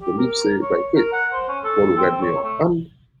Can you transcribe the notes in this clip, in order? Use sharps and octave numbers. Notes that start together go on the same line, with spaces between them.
G4
A#4
C#5
A#4
F#5
C5
C#4
A4
C4
C#5
A3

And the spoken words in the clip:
believe, say, by faith, God will guide me on. And